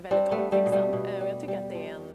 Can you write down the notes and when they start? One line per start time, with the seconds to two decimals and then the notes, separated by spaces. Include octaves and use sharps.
0.11 G3 C4 D4
0.31 A3 B3
0.38 G3
0.52 G3 A3
0.66 B2
0.72 G3 A3
0.93 B2
1.21 G3
1.48 G3
1.75 F3